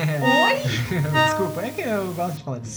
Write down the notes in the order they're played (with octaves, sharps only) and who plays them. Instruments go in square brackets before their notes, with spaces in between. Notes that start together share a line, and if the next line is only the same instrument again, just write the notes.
[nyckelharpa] B3 [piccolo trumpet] A#5
[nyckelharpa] D#4 [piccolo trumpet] A#5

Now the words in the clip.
Oi? Desculpa, é que eu gosto de falar disso.